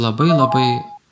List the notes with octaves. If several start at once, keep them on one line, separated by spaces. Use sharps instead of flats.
D6
E5
C6
G#5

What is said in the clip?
labai labai